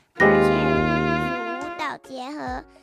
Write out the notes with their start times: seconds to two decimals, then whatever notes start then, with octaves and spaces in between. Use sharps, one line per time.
0.20 D#2 G#3 C4 F4 G4 B4 A#6